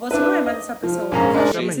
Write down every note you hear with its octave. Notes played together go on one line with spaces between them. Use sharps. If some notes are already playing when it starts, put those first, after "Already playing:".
D4 E4 B4
D#5
F3
A#1 G#2 A#3 C#4 F5 A#5
G#3 D4 A#4 D5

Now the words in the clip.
Você não é mais essa pessoa que fazia Exatamente, isso.